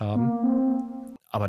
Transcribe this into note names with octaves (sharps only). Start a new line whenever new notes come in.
A#3
C4